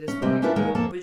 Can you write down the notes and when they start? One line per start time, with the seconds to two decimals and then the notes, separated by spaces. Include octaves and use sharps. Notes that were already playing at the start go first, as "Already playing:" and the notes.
0.08 C#4
0.22 C3 G3 G#3 C4
0.42 C#4 D4 E4 F4 A#4 B4
0.56 D#2 G#3 A#4 C#5
0.75 F2 A#3 A4 A5